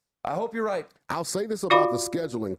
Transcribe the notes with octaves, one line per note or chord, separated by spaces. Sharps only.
F4 F#4 D5 F5 B5 D6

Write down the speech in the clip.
I hope you're right. I'll say this about the scheduling